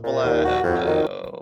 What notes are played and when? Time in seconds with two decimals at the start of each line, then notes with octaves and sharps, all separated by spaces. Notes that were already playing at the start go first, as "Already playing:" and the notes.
0.04 A#2
0.24 D#2
0.45 F#4
0.64 F2
0.86 D#3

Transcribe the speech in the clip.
была э,